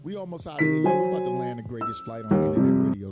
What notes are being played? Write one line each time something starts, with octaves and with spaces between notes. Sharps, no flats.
D#3 B6
F#3 C5 G#5
E6
D#2
F2 C3 G3